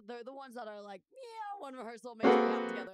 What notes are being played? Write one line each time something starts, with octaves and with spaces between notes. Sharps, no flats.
A#3 C4 F#4 G#4 A4 B4